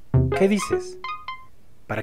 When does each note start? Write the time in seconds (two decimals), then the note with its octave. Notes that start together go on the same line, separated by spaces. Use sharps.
0.14 E2 C3
0.32 G#4 C5 F5
0.59 C6 C#6 D#6
0.72 F#4
1.04 C6 D#6
1.28 C6